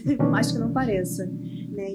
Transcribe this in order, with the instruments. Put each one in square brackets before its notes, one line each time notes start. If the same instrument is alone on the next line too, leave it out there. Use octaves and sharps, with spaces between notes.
[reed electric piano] B2 D#3 E3 G3 C#4 D4